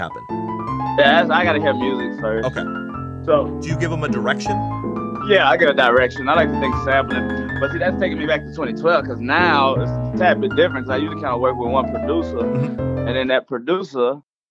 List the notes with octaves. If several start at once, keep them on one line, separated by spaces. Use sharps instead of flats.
B5
A2 F3 A5
B5
D6
C2 C6
G#5
A5
B2 A3 D4 E5
G#2
G#5
G#3 B3 D4 B5
A6
D2 A6
G#6
C3 F3 A3 C4 F6
E6
F6
D6
F1 E6
E2 D3
B1
B2 G#3 B3
A1 G#5
C6
A2 F3 G#3 B3
D6
D6
C2 E6
F6
C3 F3 G#3 B3 G#6
A6
E1 G#6
A6
E2 D3 A3 D4 G#6
A5
C6
E1 D6
E6
E2 C3 G#3 C4 G#6
G#6
F1 A6
G#6
F6
G#6
E2 C3 G#3 B3
A6
D2 G#6
D3 F3 A3
G#1
G#2 F3 B3
B1
A2 G#3
G#1 F6
F6
G#2 E3 E6
D6
F1 A5
G#5
E2 D3 A3 F5
E5
E5
E2 D5
C5
B2 A3 B4
F1 C5
D5